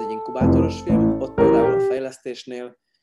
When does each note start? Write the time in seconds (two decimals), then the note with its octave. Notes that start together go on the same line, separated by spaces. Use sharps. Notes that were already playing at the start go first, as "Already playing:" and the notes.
Already playing: A4
0.40 F1 F2 C3 E3
0.89 A1 A2 E3
1.38 A1 A2 E3 G4 A#4
1.62 G4